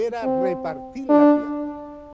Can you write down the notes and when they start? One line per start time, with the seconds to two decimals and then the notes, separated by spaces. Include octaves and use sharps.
0.23 C4
1.09 D4